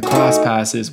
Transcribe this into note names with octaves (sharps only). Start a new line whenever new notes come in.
A3 D#4 F#4 G#4